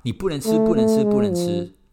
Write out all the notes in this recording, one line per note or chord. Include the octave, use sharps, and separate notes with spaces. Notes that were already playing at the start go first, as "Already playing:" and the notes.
A3
A3
G#3
F3